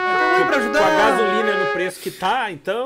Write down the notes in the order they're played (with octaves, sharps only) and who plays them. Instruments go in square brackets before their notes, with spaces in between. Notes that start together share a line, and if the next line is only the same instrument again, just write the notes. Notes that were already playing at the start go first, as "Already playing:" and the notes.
Already playing: [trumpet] F#4
[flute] A4
B4
[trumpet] G#4 [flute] C#5
[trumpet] F#4
G#4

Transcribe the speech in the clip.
Estamos aí para Com a ajudar. gasolina no preço que tá, então.